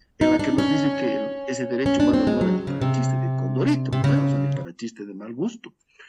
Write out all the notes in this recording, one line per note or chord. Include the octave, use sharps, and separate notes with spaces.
D#4
D4
C#4
C#4
D4
C4
G#3
F#3
C#3
C3
C3
C#3